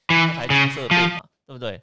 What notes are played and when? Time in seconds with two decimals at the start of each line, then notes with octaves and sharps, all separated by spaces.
0.10 E3
0.50 C#3
0.91 F3